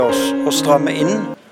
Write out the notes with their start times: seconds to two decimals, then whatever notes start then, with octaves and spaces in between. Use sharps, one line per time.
0.02 A#4
0.09 C#4 C5
0.54 D#3
1.00 A#3 C5